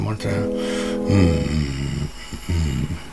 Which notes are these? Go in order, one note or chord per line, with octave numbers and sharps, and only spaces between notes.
C2 G#3 B3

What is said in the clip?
Var det inte det? Mm, mm,